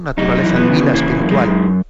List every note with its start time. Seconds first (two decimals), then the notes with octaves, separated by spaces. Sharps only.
0.17 F#2 D#4
0.43 E3
0.56 B3
0.68 C#3
0.93 E3 A#3
1.19 F#2
1.31 G#3
1.44 F#2